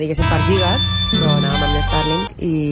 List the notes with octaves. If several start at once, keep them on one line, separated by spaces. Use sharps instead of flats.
A#1 F#2 D#4 E4
D6 A6
D3 F#3 A3
F#1 G5 C6
A#4 D6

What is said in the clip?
diguéssim per gigas però anàvem amb l'Starlink i